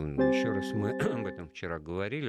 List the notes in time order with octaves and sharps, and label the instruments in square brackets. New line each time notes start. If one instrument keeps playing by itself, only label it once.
[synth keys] G3 C4 G4 C5 G#5 A6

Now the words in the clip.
Ну, еще раз мы об этом вчера говорили.